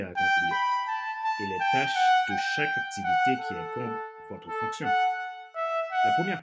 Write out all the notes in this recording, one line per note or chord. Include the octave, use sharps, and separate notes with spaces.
G5
B5
A5
A5
G5
F#5
G5
F#5
A4
A4
F#5
E5
F#5